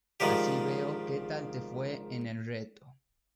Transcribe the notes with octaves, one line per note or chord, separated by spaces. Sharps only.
G#2 D#3 F3 D4 G4